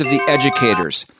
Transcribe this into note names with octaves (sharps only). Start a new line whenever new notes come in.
G4 F5
C6 G6 C#7
F#5
D#6 G6
G#5 C6 F#6 E7